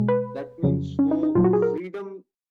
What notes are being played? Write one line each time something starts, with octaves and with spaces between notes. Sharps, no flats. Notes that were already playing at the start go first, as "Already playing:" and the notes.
Already playing: B2 G#3
B4
F2 C#3 F#3
C#4
D#4
D#4
A#2 F#3 F4
F#4
G#4
A#4